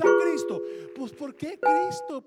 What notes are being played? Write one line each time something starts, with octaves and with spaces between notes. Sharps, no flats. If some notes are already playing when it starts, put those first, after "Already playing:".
F4 G#4 B4 C#6
B4 G#5